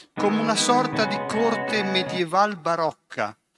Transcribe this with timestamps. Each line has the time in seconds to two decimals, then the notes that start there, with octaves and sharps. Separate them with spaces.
0.17 D#3 G#3 B3 E4
0.55 D#3 G#3 B3 E4
0.93 C#3 G#3 B3 F#4
1.31 C#3 G#3 B3 F#4
1.68 C#3 G#3 B3 F#4
2.06 C#3 G#3